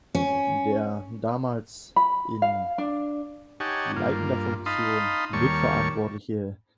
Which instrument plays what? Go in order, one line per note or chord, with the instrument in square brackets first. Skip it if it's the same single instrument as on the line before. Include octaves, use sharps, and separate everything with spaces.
[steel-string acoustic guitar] C#4
[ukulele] B5
F5
D4
[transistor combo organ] D#4 G4 C#5 F#5 G#5 A5
G2 A#3 F4
D#4 F5 A5 B5 C6 D#6
D#2 G3 A#3 C#5 A5 C#6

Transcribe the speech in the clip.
der damals in leitender Funktion mitverantwortliche